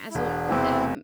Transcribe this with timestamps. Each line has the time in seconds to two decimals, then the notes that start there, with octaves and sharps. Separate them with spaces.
0.11 E4
0.15 E1 B3 D4
0.49 E2 C3 E3 C4 E4